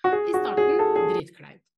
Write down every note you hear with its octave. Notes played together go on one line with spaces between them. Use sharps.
F#4
G#4
F#4
G#4
A4
G#4